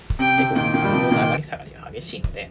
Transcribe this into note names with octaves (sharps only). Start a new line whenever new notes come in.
C3 G5
C3
A#2 D#3 G5
A#2 D#3
G3
C3 F3
A#2 D#3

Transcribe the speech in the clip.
結構こう感情の上がり下がりが激しいので